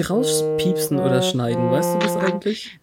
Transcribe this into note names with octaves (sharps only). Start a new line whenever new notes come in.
D#3
F#3
F3